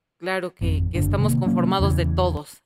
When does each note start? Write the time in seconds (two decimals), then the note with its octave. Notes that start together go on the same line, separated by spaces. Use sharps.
0.61 G#1 F2
0.95 F#1 D3
1.18 C3 D#3 A#3
1.46 F#3 A#3 C#4
1.79 E1 E2 C#3 E3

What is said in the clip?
claro que, que estamos conformados de todos,